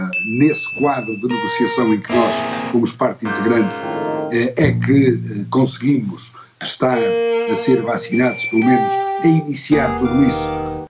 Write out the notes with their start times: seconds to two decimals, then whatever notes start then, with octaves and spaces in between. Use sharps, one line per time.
0.13 E7
1.31 A#4
2.10 A#3 C4 E4 G#4 E5
3.25 G#2 C#3 F4 A#4 D6 G6
3.80 F2 A2 D#3
4.64 A#2 F3
6.93 A#3
8.13 D7
8.64 G4
9.72 E1 G3 A#3 B3 G#4
10.04 D#3 F5 D6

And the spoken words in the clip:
nesse quadro de negociação em que nós fomos parte integrante é que conseguimos estar a ser vacinados, pelo menos a iniciar tudo isso